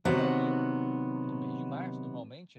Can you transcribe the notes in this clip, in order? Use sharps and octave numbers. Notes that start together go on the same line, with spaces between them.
C3 D#3 F#3 B3 F#5